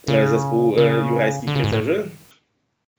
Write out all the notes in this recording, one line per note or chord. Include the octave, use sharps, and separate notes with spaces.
C#3
C#3
D3
C#3
G#2
A2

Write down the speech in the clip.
zespół jurajskich rycerzy?